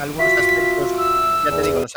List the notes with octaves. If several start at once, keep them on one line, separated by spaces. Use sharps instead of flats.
F4 F#4 E5 B6
E6
E2